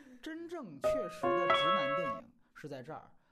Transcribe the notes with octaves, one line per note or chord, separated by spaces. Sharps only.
D#5
F4 C#5
E5 C#6 E6